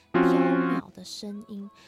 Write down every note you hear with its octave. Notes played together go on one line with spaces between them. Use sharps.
F3 C4 C#4 F4 F#4